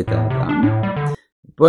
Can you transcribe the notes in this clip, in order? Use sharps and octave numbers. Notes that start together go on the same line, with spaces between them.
A2
C3
D4
A2
G3
D3